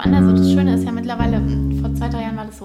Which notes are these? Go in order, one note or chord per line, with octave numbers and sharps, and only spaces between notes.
F#2
C#2